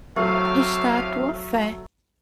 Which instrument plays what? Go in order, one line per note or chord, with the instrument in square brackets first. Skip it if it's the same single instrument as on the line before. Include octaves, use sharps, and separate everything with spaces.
[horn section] A2 C3 F5 [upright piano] F#3 [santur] A3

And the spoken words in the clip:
está a tua fé,